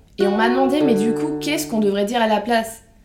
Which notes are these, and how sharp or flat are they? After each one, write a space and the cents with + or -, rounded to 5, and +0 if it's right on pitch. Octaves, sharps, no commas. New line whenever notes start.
F#4 -5
D3 +20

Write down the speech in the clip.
Et on m'a demandé mais du coup qu'est-ce qu'on devrait dire à la place?